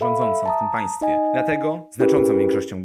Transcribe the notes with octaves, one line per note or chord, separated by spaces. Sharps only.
A4 E5 F5 B5
E5
A5 A#5 D#6
D#4 D#5 G#5
C#4 E4 G4 G#4 A#4 B4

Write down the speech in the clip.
rządzącą w tym państwie. Dlatego znaczącą większością